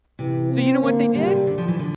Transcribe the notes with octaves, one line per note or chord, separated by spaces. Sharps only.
C3 E3
C4
D3 A#3
D3 G3
C3
C3
D3
F3
E3
D3